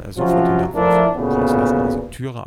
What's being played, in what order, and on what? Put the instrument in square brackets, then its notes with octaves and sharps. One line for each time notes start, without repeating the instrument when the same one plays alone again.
[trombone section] C3 F3 F#3 C#4 F4
F3 A3 D4 E4 A#4
D2 A#2 C#3 B3